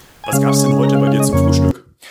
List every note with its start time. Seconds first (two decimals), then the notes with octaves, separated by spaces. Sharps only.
0.24 G#5
0.33 C#3 G#3 C#4 F5
0.49 C#6
0.66 C#6
0.83 A#5
0.95 F5
1.07 F5
1.20 D#5
1.33 F2 C#3 A#3 C#4 C#5